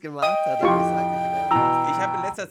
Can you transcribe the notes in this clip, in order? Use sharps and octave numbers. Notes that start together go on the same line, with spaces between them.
D#5 G5 D#6
F2 A2 F4 G4 C#6
B2 E3 A#5 E6